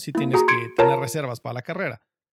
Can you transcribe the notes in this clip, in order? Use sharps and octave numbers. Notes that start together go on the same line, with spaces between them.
A#3 E4
F#4 G#4 A#5
C6 G#6 C#7 D7
F4 A#4 C#5 A5 A#5